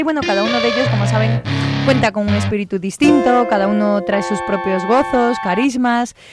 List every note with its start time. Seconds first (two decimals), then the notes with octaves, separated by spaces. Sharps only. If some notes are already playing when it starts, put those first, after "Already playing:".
0.23 F4
0.46 C#5 D5
0.86 B1
1.46 G#2 C#3
2.28 G2
3.03 E4 F4 C5
4.12 G5 A5 C#6